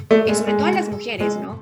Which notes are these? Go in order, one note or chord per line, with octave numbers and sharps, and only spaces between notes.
A3
G#3
G#3
G#3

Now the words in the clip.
eh, sobre todo las mujeres, ¿no?